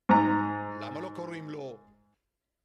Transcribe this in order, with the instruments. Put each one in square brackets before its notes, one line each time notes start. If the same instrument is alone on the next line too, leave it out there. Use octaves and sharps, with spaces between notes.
[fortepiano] G#2 A#5